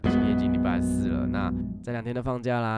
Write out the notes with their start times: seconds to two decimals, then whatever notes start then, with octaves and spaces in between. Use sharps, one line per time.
0.04 A#1 F#2 G#3 B3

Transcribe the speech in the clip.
今天已经礼拜四了，那这两天都放假啦。